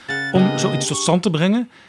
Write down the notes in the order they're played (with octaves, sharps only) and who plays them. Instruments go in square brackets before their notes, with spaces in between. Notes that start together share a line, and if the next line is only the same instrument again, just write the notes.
[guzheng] C#3 F#5 [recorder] A6
[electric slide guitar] C#3 A#3 B3 [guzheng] G3 D4 [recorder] D#5
[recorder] C#6